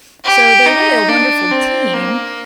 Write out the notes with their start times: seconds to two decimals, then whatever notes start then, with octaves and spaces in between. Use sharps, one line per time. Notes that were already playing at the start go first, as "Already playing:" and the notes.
0.24 G4
0.66 D#4
1.09 D4
1.51 C4
1.94 A#3